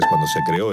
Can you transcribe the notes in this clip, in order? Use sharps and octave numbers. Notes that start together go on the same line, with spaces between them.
A5